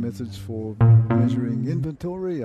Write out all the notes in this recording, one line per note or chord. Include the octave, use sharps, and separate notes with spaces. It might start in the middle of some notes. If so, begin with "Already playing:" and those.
Already playing: G2
A#2
A2
A#2
C3